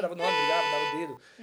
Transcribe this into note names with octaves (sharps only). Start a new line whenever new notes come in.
A4 B4